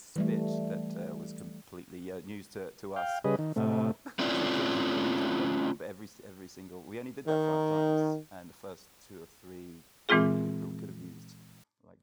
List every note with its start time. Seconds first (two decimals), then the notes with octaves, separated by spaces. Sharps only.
0.16 E3 G3 A3
2.96 F5 G5
3.24 C#3 G3 G#4 B4 D#5
3.39 D#3
3.56 A2 C3 A3
4.19 A3 C4 C#4 E4 F4 D5
7.27 D#3
10.09 A#2 E3 G#3 C4 F4 G#4